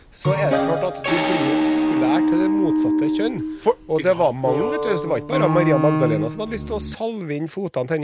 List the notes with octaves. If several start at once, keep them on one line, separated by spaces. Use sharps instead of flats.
D3 A#4 C#6
C#4 G#4 D5 D#5 F5 G5
D#4 G4 C#5
D3
D#3
D2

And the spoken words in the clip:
så er det klart at du blir jo populær til det motsatte kjønn. For- og det ja, var mange, vet du. Det var ikke bare Maria Magdalena som hadde lyst til å salve inn fotene til